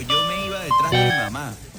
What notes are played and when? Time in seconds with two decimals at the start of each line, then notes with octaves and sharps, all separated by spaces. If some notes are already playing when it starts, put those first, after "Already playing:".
0.10 D5
0.71 C6
0.92 B2 D5 F#5 G5
1.10 G#6